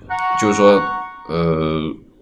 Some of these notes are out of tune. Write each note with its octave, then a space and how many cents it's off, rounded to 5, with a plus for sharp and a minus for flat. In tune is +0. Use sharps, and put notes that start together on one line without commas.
F#5 +0 A#5 +0 C#6 +0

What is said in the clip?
就是说呃。